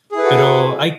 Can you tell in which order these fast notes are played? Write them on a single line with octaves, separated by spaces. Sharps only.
G#4 E4 B4 A4 F#4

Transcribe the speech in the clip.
pero hay